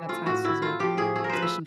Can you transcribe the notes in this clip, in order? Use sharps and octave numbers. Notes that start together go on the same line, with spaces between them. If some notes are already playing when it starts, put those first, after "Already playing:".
Already playing: C3 E3 C4
A3 F4
A2 F#4
A2 E4
A3 F4
F3 G4
A2 G#4
A3 G#4
A#4
F3 B4 C5
E5